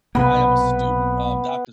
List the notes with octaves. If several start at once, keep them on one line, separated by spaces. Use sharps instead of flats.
B1 C3 A#3 B3 B4